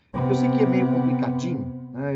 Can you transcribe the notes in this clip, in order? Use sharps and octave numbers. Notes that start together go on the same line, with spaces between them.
C3 B3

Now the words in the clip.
Eu sei que é meio complicadinho, né?